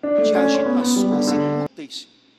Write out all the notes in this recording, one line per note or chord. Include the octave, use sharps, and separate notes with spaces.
D4
A3
C#4
C#4
B3
B3
G3
D3
D3